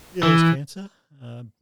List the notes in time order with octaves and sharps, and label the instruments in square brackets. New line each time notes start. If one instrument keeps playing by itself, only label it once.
[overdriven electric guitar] E3